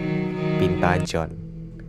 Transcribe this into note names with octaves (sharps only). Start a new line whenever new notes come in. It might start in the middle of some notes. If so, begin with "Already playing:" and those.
Already playing: D#3 F#3
D#3 F#3
D#3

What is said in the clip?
Pinta John.